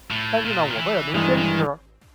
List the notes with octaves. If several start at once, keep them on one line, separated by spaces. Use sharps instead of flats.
A2
A#2
D#3
E3
G2 D#3 E3 G#3
D#3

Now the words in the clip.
但是呢，我为了能先吃，